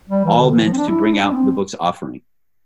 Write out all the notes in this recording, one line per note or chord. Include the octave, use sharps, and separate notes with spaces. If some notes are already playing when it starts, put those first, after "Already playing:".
G3
E3
D3
E3
F3
C4
D4
E4
D4
B3
C4